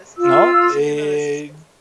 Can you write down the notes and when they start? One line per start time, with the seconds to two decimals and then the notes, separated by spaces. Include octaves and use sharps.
0.18 F4 E6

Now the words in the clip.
¿no? Eh,